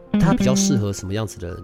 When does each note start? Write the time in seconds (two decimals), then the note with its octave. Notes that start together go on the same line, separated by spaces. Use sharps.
0.14 G#3
0.22 E3
0.31 B3
0.40 G3